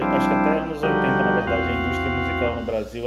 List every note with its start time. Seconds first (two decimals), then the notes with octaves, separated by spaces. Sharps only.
0.01 F3 G3 C4 D4 E4
0.83 D3 F3 G3 D#4 F#4 G4
1.47 E2 C4 F#4 F5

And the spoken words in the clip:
acho que até anos 80, na verdade, a indústria musical no Brasil